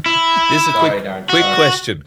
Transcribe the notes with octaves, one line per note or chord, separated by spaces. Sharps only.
E4
F#4